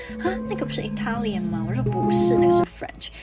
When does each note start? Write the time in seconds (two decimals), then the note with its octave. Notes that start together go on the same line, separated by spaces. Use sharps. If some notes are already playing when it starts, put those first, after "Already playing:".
Already playing: B4
0.09 A3
0.27 A3 C5
0.45 D3
0.62 D3
0.80 G#3
0.98 G#3
1.15 G#3
1.33 G#3
1.50 B2
1.68 B2
1.86 C3 G#4
2.03 G#3 F4
2.21 F3 F4
2.38 F3 F4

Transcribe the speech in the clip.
啊，那个不是 Italian 吗？我说不是，那个是 French。